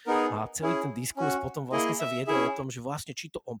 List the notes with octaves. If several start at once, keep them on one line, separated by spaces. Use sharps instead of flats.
B3 D#4 G#4 A#4
C#4 E4 G#4
C#4 F#4
A#3 E4 G#4 D#5
E5
C#4 E4 G#4 E5